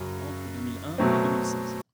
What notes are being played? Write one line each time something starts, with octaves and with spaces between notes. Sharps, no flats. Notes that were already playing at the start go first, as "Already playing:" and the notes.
Already playing: F#2 C#3 F#3 C#4
B2 F#3 A3 C4